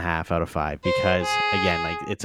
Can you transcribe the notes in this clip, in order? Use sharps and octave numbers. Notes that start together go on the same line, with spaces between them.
C5
G#4